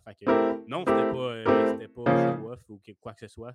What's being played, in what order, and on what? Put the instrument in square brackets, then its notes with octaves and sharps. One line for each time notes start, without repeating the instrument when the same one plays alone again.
[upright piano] A3 C4 E4 G4 A#4
A3 C4 E4 G4 A#4
A3 C4 E4 G4 A#4
C#3 F3 A#3 C#4